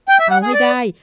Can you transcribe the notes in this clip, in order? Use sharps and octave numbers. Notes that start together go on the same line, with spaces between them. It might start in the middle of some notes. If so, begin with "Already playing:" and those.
G5
E5
F#5
G#4
D5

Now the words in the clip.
เอาให้ได้